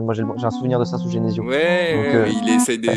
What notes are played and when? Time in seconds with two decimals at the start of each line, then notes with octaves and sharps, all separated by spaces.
0.22 C#4
0.36 B3
0.51 B3
0.64 D#3
0.79 F3
1.63 F#3
1.92 C#4
2.05 B3
2.19 B3
2.34 A#3
2.48 B3